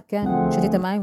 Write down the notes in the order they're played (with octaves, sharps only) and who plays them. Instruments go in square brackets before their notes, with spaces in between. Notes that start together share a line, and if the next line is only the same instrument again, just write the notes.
[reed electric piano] D2 F3 F#5 [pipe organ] D3 A3 G#4 [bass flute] C4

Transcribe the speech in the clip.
כן. שתית מים?